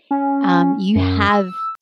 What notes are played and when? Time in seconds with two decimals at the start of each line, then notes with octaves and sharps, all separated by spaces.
0.11 C#4
0.95 F#2
1.29 E6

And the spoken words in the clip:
um, you have